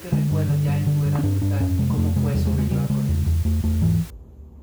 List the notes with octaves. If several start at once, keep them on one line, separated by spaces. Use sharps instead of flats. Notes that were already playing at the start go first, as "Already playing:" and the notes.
D3 G#3
G2
D3
G2
D3
G2
C#4
G2 D4
G2 D4
F2 C#4
C3 G#3
G#3
F2 A3
C3 G#3
E2 G3
G#3
C#3
G#3
C#3 G3
C#3 G#3
E2
E2
E2 A3
E2 A3
G#2 E3